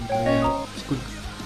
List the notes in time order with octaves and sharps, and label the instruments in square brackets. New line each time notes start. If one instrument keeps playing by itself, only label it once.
[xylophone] C#5 G5
[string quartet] C#4 [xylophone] D#5
[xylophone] A#5 D#6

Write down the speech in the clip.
бы я сколько